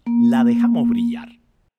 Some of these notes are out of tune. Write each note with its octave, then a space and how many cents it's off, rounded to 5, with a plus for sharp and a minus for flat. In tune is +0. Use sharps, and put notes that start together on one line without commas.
A#3 +20